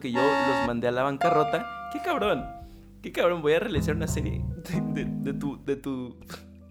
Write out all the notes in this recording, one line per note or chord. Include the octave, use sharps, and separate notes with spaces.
C#4 A5 A#5
F5 D6
D2 G#2 E3 G#3
D2 A2 C3 F#3
D#3 G#3 B3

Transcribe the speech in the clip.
que yo los mandé a la bancarrota. ¡Qué cabrón! ¡Qué cabrón! Voy a realizar una serie de tu... De tu